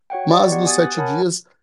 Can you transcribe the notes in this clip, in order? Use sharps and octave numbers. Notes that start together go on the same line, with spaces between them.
F#4 C#5 F#5 G5
G4 D5 D#5 A#5 C#6
B3 F#4 G4 F#5
G#5 D#6 G#6 A6
F#6
A#4 C#5 F#5 G#5 A5 B5